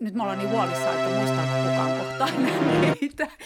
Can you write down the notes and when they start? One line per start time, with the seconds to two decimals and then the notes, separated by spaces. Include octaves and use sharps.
0.12 C3 E5
1.84 F6
2.21 D#3 E3 F#3 G3 D#4 F4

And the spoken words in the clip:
nyt me ollaan niin huolissaan, että muistaako kukaan kohta enää mm. meitä,